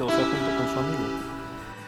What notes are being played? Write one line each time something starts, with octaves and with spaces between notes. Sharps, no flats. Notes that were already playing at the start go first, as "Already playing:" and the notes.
C#4 E4 G4